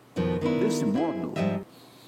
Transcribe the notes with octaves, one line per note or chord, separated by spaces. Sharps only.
F2 B2 D#3 F3 B3
D#3 B3 D4 E4
C4 E4 G#4
G#2 C#3 F3 G3 D#5 E5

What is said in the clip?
Desse modo,